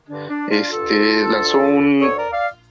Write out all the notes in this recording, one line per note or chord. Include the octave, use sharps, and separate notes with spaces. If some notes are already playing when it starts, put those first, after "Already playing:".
G2 D3 D4
D4
D4 F4
G2 D3 F4 A4
D2 D3
D2 D3 A4 C#5
A#4 D5
D5 F5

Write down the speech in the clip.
este, lanzó un,